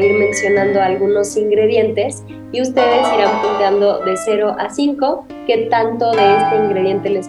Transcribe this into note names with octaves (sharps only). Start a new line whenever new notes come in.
G3 C5 C#7
A#6 B6
C3 C#4
D#3 D4 C#5 F#5
F#4 G#4 C#5 A5
C#4 G4 E5
C4 A4 B4 C#5 G5
E3 G4 D5 F5
E5
E3 G5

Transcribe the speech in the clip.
ir mencionando algunos ingredientes y ustedes irán punteando de 0 a 5 qué tanto de este ingrediente les